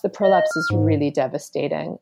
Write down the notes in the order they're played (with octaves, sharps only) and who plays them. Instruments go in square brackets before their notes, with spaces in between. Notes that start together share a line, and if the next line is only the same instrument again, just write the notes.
[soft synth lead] D#5
F6
G#2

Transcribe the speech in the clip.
The prolapse is really devastating.